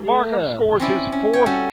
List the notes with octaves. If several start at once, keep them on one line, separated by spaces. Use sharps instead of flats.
C4 C#4 E4 D5
C#4
C#5 G5
G3 C#4 F#4 A4